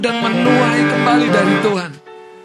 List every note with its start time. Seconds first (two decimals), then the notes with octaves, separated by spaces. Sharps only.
0.09 A#3
0.22 G3
0.33 F3
0.45 D3 G3
0.77 D3 G3
0.93 D3 G3
1.11 D3
1.27 C3 F3
1.45 D3 G3